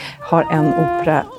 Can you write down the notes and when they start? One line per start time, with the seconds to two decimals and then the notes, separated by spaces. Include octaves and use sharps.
0.20 D5
0.29 B4
0.38 A#5
0.47 D#5
0.56 F4